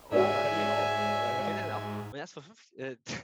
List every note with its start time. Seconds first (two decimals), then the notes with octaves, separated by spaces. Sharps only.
0.12 G#2 F#4 C#5 D5 E5 G#5